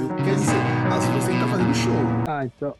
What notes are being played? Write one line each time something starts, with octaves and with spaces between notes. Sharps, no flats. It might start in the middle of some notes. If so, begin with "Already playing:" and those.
Already playing: D#3
F#3
C#3
G#2
C#3
G#1 B2
D#3
F#3
B2 E3
B3
B2
C#3
E2 A#2
E3
B3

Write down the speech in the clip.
Eu, quer dizer, as duas têm que estar tá fazendo show. Ah, então.